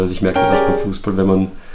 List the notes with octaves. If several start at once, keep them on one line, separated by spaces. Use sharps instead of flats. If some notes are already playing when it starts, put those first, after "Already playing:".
C#4 A#4 G5
G4 G#4 D5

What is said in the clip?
Also ich merke das auch beim Fußball, wenn man